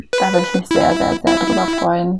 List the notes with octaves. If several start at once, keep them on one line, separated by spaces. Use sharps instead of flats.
B4
E4
E4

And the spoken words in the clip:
Da würde ich mich sehr, sehr, sehr drüber freuen.